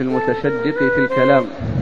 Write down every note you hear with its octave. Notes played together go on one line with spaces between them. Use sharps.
A4
A#4
B4
C5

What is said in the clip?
المتشدق في الكلام.